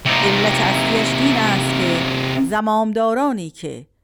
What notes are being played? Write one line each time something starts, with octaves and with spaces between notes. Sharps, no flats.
C3 D#4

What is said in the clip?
علت اصلیش این است که زمامدارانی که